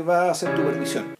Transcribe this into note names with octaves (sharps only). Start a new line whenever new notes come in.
C#3 E3 G3 C#4 E4